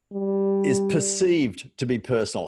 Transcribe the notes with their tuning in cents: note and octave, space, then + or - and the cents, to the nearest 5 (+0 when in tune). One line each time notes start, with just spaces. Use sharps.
G3 +5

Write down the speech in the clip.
is perceived to be personal.